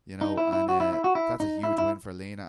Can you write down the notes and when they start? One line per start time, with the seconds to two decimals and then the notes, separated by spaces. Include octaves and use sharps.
0.21 D#4
0.38 E4
0.53 E4
0.69 F#4
0.80 E4
0.93 E4
1.04 F#4
1.15 E4
1.40 D#4
1.63 E4
1.78 E4